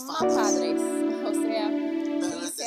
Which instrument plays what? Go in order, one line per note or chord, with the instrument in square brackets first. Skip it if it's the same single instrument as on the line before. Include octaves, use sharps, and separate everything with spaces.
[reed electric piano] A#3 F#4 D5 [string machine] D4 E4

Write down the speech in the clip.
ma padres. O sea, dice